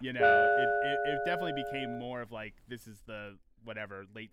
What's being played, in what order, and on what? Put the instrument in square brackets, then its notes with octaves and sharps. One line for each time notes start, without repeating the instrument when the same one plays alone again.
[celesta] G#4 D5 F5 F#6